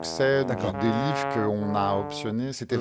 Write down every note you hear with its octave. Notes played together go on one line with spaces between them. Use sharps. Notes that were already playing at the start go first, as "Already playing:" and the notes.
Already playing: E2
F#2
C#3
D3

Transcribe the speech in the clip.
succès des livres qu'on a optionnés, c'était mm.